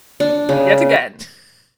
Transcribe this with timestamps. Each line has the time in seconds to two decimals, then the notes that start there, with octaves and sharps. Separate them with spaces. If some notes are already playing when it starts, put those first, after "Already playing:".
0.20 D4
0.49 C#3